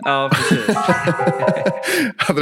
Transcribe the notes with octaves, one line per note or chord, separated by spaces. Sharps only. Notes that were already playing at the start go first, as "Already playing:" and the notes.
A#5 F#6
G#4 F6 G#6 E7 F#7
F5 F#5 G#5 C#6 D#6 E6
A#5 B5 D#6 F#6 G#6 B6
G4 B4 C5 G5 G#5
C5 C#5 D#5 E5 A#5 B5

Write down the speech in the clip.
Ja, precis. Hade